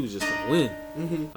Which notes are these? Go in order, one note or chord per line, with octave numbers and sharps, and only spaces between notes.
D4 D#4 D5 D#5 A#5